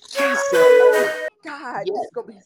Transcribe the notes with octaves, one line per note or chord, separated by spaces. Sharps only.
C#5
B4
D#5